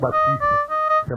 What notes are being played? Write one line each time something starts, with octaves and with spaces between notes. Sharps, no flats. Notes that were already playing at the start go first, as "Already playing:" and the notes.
D#5
D5
D#5
D#5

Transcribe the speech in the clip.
batista, ser